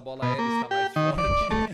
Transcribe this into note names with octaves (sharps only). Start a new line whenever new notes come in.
B2
A#3
G4
D#3
D5
A3